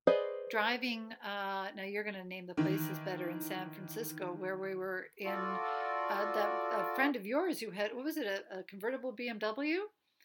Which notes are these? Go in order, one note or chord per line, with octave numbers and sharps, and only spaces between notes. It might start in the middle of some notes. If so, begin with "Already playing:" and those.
G#4 B4 C5 D5 D#5
D#3 E3
F4 F#4 A4 D5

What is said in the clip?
Driving, uh, now you're going to name the places better in San Francisco, where we were in uh, that a friend of yours who had, what was it, a, a convertible BMW?